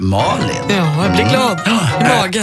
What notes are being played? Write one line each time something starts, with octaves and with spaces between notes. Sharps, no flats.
E2 C#3 F3 D5
C#5
B4
A4
A4
A4
G#4
A4
A#2 F#3 A#4
A#4
D5
F5
F5
D#5
E5
F5
E2 C3 D#3 F#3 E5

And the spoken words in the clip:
Malin. Ja, jag blir glad i magen.